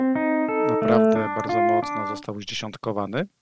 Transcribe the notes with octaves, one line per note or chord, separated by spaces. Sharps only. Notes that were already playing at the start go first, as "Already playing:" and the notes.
Already playing: C4
D#4
A4
A3
D4
F4
D4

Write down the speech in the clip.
naprawdę bardzo mocno został zdziesiątkowany.